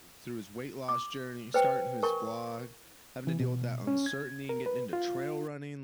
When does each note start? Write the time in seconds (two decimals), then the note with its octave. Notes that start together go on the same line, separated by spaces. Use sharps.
0.89 D6
1.54 B4 C5 G5
2.03 A#4 G#5 C#6
3.27 E3
3.40 B2
3.87 C#4
4.06 G#6
4.49 A#4
4.66 B4
4.93 F4